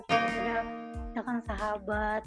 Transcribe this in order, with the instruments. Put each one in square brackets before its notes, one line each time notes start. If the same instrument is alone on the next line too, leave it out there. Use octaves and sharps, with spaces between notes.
[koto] A#3 D#4 F4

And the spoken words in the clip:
gitu. Padahal kita kan sahabat